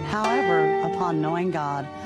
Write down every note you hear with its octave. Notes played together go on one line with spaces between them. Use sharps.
G4